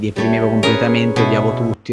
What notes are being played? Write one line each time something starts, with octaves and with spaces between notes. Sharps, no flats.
G3 A3 C#5
C#4 G#4 A#4 B4
B2 C#4 E4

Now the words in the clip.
deprimevo completamente, odiavo tutti,